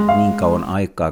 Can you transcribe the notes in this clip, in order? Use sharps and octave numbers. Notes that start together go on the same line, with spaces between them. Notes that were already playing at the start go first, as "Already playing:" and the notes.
Already playing: G#3
F5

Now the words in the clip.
niin kauan aikaa,